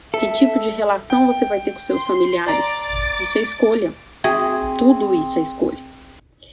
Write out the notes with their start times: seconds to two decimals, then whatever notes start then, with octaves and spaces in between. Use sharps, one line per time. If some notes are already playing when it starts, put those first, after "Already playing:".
0.14 A4 E5
1.10 G5
1.93 C6
2.46 D5 A#5 D6 A6
4.24 C4 F#4 G#4 E5 G5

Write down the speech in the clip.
que tipo de relação você vai ter com seus familiares. Isso é escolha. Tudo isso é escolha.